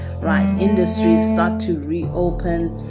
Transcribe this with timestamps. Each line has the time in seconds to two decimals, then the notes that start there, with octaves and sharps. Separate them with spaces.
0.23 G3
0.60 A3
0.95 A3